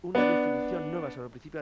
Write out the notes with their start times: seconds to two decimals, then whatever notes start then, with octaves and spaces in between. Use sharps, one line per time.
0.15 B3 D4